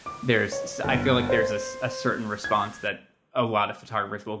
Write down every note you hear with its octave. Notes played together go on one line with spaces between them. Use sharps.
D6
C#5
G1
C5
G#6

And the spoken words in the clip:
there's i feel like there's a, a certain response that a lot of photographers will